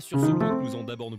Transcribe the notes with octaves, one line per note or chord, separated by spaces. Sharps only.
C#3
D#3
F3
A3
C4